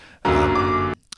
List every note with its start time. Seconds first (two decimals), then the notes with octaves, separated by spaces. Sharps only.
0.25 G1 F#2 D3 F#3 A#3 A#5
0.55 D6